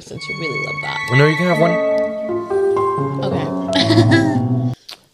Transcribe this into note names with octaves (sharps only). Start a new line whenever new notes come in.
D3 C#6 C#7
A5 C#6 B6
A3 C#4 D#5
F4
G4
C6
C#3
C5
F#2
E5
A1
B1
C3
B2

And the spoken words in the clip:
since you really love that. no, you can have one. Okay.